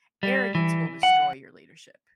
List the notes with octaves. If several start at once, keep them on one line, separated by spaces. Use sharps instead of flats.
G3
E3
F#5